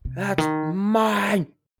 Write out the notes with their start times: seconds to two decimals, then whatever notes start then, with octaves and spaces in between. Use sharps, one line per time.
0.05 C3
0.38 D#3